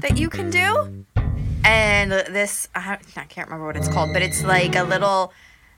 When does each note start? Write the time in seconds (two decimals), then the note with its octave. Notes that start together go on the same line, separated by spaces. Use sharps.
0.09 C2 G#2 A3 B3
0.33 G2
1.16 D1 G#1 D#2 C#3
3.72 F2 D#3 B6 C7
4.32 D2 E3 F#4